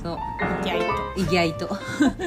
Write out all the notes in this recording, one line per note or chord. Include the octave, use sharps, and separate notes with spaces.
A5 A#5
F1 C2 F#3 G#3 A#6 C7
A3 F4 C5
G#3 B5 D6